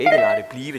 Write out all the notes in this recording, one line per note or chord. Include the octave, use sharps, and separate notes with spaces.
F5
D#5
E5